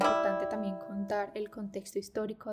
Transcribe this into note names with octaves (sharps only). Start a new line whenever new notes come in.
G3 E4